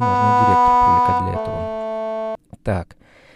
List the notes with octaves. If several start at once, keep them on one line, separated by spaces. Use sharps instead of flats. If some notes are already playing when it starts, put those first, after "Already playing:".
Already playing: B3
A3